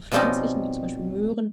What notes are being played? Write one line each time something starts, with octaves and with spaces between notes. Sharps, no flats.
B2 F3 G3 C4 C#4 D#4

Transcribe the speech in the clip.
pflanzlichen wie zum Beispiel Möhren,